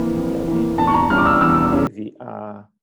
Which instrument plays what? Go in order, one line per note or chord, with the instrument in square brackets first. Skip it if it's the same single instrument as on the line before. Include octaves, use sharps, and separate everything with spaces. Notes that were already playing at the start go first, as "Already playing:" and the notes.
Already playing: [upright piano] F2 E3 A#3
F2
E3 A#3
E2 A5
C#6
A#5
E3 G3 C#4 F6
D6
E6
E2 E6
C#4